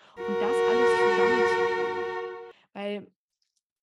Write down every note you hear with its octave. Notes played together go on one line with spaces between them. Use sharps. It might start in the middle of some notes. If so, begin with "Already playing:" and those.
F#4 A#4